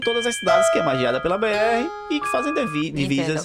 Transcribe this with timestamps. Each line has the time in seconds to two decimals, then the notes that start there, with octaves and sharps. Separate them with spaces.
0.02 G#6 D7 G7
0.48 E5 D#6 F6
1.53 G#4
2.22 D6 G#6 D#7